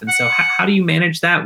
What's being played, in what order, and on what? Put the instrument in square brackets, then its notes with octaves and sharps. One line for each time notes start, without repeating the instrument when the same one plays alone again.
[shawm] F#5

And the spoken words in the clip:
And so, how, how do you manage that?